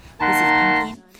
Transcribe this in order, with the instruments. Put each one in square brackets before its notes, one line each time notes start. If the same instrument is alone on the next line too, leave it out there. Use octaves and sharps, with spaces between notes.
[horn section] D#3 A#3 F#5 A5 A#5 C6